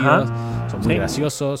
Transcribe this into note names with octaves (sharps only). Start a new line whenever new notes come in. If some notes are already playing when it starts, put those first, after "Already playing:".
A#2
A#1
D2 C3 E3